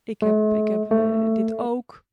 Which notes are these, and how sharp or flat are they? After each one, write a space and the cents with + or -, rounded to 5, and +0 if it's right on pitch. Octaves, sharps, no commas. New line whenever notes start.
A3 -45
A3 +20